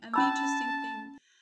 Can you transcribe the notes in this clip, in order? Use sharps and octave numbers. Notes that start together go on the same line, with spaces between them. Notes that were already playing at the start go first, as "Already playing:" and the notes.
C#4 A5 B5 E6